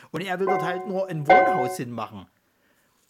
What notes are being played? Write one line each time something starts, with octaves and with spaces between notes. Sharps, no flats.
F#4 C#5 F#5
F#4 C#5 F#5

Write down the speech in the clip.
Und er will dort halt nur ein Wohnhaus hinmachen.